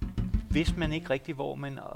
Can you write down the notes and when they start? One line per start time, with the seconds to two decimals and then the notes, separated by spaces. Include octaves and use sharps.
0.02 F#3
0.18 F#3
0.34 A3
0.51 F#3
0.67 F3
0.84 F3